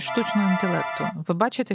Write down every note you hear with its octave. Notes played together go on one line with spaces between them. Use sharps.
E5 F5 A5 B5 D6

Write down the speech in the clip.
штучного інтелекту, ви бачите,